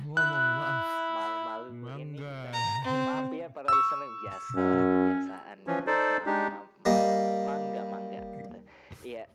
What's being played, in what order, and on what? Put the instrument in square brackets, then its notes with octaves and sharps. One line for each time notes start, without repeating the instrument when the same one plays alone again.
[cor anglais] E4 [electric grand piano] F#6
[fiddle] A#5
C4
[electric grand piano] C#6 E6
[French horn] F#2 [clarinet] C#4
[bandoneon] E3 F3 C#4
D#4 A4 C5 D5
G#3 D4 D#4 G4
[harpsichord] G3 A#3 D#5